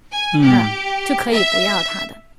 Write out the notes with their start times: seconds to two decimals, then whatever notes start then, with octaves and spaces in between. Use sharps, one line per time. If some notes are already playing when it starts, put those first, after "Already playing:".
0.12 G#5
0.42 G4
1.32 E5